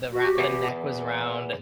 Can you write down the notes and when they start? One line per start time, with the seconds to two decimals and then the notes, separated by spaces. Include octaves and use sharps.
0.13 F#4
0.26 G4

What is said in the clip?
The ra- the neck was round.